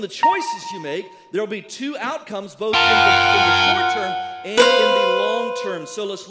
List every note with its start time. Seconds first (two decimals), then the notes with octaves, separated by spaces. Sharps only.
0.23 A#5
2.74 F4 A#4 F#5 G5 A5
4.57 B4 C5 F5